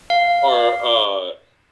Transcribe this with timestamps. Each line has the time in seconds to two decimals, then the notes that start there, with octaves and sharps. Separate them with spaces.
0.10 F5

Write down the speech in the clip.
or uh,